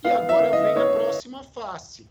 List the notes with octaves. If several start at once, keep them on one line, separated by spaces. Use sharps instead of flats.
B3 F5
E5
B3
D#5
B3 C#5